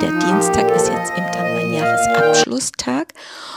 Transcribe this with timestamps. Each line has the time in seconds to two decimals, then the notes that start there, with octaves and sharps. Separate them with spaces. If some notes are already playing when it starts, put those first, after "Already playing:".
Already playing: D#4
0.09 F3
0.28 A#2 G4
0.47 A#2
0.66 F3 A4
0.85 F3
0.92 D#5
1.05 F3
1.17 D#5
1.24 A#2
1.42 A#2 D#5
1.62 A#2
1.81 A#2 F5
1.99 A#2
2.18 D#3 G5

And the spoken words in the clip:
Der Dienstag ist jetzt eben dann mein Jahresabschlusstag